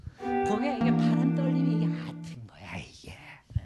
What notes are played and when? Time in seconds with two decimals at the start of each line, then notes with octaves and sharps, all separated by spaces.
0.20 B3 G4
0.81 E3 A#3 D4